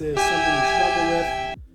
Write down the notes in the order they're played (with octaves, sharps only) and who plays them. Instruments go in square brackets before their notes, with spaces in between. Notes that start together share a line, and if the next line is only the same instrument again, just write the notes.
[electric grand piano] G4 [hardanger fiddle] E5 G5 [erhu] G#5